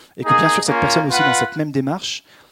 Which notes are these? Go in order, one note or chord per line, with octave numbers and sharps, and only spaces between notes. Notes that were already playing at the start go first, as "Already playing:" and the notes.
A#3 D#4 G#4
A#3 C#4 F4
F4 B4 F#5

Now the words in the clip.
et que bien sûr cette personne est aussi dans cette même démarche,